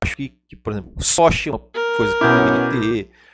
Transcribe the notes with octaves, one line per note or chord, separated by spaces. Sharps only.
A#4
B2 B3 C#4 E4 D6 G6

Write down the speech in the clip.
Acho que, que, por exemplo, Sochi é uma coisa que não deveria ter.